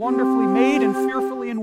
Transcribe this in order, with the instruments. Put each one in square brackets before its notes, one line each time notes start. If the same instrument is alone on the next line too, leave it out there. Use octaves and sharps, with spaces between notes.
[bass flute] C4 [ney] G4